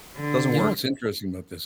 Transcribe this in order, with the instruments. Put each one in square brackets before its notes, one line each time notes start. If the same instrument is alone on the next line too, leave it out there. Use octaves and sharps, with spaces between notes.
[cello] D3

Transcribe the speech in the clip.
Doesn't You work. what's interesting about this?